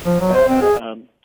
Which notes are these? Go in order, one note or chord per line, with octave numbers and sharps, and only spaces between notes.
F3
F#3
C5
C4
G#4